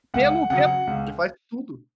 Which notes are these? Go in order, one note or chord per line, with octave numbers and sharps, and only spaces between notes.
C#2 F#5
C#3 F#3 F#5
C#2